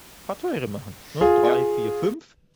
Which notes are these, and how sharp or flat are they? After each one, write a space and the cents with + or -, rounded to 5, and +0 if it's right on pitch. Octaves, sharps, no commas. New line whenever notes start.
F4 +15 G#4 +0